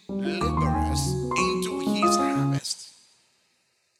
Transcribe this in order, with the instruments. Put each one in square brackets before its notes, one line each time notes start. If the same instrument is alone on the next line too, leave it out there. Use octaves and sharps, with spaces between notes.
[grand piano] G3
F4
D#2 D6
C#6
D#2 C6
G5
D#2 G#5
C#3
F#3
B3
C6
F#3 C#6
F#3
C#4
G#3
F4 D#6
C#4
C#3